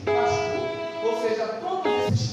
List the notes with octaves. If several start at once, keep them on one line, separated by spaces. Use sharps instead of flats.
E4 G#4
D#4 G#4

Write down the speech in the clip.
pastor. Ou seja, todos esses